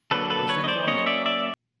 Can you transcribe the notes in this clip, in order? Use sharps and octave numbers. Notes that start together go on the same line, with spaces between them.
D3 F#3 A#3 A4 B4
A4 B4
B4 C#5
D#5
C5 D5
F#3 A#3 C#4 C#5 D#5
D5 E5
D5 E5